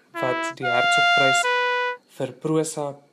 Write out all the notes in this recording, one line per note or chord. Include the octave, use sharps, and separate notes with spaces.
E4
F5
B4